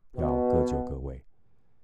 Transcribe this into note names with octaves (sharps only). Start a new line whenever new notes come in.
B2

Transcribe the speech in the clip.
要各就各位。